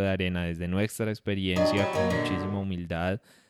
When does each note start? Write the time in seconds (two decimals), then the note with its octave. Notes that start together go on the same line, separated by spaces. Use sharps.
1.56 F2 F#3 D4 D#5
1.77 F#3 G3
1.95 F#3 A#3 D#5
2.10 F#2 A#2 D3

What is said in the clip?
de arena desde nuestra experiencia con muchísima humildad,